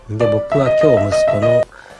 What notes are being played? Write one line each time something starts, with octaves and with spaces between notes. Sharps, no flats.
D5
E5
D#5
D#5
E5
D#5
E5
D#5